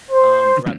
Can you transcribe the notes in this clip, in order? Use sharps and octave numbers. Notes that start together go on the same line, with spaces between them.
C5